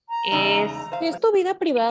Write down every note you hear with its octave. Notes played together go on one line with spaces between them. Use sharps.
A#5
E2 C#3 D#4
C5 F5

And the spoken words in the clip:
es... Si es tu vida privada.